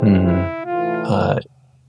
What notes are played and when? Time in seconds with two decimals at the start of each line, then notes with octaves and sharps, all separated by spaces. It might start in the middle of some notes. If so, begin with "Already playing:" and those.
Already playing: E3 G#3 C4
0.21 E4
0.64 A2 E3 A3 F4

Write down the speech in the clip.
Mm-hmm. uh,